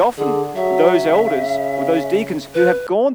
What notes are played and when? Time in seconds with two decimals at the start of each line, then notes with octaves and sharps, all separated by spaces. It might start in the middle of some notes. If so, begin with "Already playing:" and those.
0.18 D3 G#4
0.56 F#3 E5
1.01 C#3
2.54 B4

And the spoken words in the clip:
often those elders or those deacons who have gone